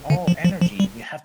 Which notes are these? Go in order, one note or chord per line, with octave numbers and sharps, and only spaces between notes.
D3
F3
F3
F3
G3